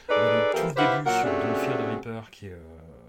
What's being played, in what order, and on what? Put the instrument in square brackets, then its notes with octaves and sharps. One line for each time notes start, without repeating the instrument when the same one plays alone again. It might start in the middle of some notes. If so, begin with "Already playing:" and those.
[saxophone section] D#4 G#4 A4 B4 D5
E3 F3 B3 G4 A4 A#4
E4 G4 B4 C5 F5 F#5
A#2 F#3 A#4 F#5
C3 A3 C#4 D4 F#4 G#4